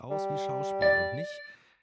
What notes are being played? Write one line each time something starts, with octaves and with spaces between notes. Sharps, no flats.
G3
D5